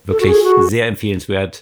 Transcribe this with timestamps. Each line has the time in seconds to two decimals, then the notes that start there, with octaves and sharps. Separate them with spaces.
0.10 A4
0.20 F#4
0.27 G#4
0.44 F#4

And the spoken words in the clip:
Wirklich sehr empfehlenswert.